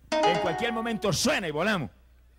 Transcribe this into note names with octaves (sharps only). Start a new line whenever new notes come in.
D#4
G#4
D#4
F#4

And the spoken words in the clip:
En cualquier momento suena y volamos.